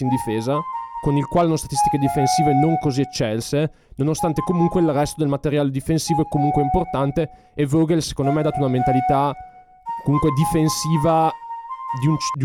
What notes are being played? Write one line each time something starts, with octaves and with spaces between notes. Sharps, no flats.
G#5
A#5
C6
A#5
A#5
G#5
F5
F#5
G#5
C6
G#5
G#5
F#5
F5
F#5
F#5
A#5
C6
G#5
C6
A#5
A#5
A#5
C6
A#5
C6